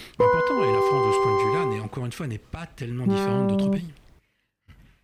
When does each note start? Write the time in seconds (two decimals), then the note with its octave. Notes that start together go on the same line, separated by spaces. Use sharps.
0.20 B4 C6
0.59 G4
3.06 G3